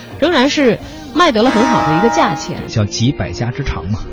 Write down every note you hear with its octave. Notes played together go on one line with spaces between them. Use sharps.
A#2 D#4 E4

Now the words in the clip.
仍然是卖得了很好的一个价钱，叫集百家之长嘛。